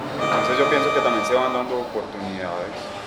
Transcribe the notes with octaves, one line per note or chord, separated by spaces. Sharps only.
D#5 D6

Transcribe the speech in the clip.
Entonces yo pienso que también se van dando oportunidades.